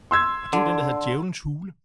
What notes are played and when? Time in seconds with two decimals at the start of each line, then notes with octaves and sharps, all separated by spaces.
0.11 C6 E6 G#6
0.53 D3